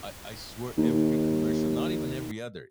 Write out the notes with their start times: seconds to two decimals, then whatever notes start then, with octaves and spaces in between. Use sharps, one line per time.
0.78 D#2